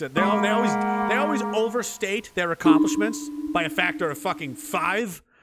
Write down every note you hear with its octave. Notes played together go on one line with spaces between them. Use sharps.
G#3 A#3 F#5 B5 D6
D4 D#4